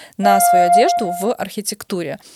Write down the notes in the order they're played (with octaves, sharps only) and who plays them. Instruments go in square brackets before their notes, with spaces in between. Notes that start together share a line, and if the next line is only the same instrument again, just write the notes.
[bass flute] F5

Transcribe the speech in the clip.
на свою одежду в архитектуре.